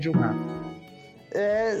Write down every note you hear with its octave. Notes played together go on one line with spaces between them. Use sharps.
E3 F#3 A#3 D#4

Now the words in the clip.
de um rato. É,